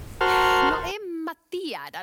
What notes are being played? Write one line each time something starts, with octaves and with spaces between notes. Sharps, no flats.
F#4 A#4 C5 A5 F6